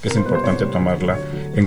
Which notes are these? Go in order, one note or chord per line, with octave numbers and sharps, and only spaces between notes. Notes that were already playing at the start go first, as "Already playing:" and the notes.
C2 A#4
C5
B2 G3 A#3 B4
C5
C2 C#5
B2 G3 A#3
D2
D3 F#3 A3
D2 C#5
D3 F#3 A3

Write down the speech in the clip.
que es importante tomarla en